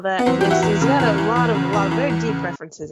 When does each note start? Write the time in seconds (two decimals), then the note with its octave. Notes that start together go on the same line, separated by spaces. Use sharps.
0.19 B3
0.26 E2 C4
0.41 E3 G4
0.50 E4 F#4
0.63 E2
0.81 C#3
1.00 E2
1.18 E3
1.36 E2
1.55 C#3
1.73 E2
1.91 E3
2.10 E2
2.28 C#3